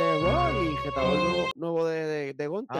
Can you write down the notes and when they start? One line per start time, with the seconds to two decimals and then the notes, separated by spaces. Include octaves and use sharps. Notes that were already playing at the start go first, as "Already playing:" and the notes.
Already playing: C#5
0.19 C2 B2 G#3 B3
0.96 D#2 C#3 F#3 C5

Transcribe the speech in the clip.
de Raw y retador nuevo, nuevo de, de, de Gunther.